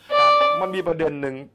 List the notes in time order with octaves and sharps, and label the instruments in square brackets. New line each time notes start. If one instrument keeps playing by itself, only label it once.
[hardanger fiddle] D5